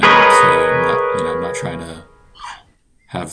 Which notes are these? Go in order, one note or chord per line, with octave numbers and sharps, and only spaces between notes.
G#4 A#4 B4 C#5 D#5